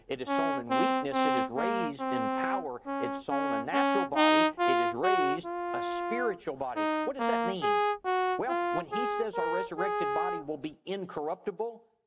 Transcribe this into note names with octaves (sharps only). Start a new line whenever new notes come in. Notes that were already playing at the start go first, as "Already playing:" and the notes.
C#4
C4
C4
A#3
C4
C#4
C#4
C#4
D#4
F4
F#4
F4
D#4
A#3
G#4
F#4
F4
G#4
A#4
G#4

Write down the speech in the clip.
It is sown in weakness. It is raised in power. It's sown a natural body. It is raised a spiritual body. What does that mean? Well, when he says our resurrected body will be incorruptible,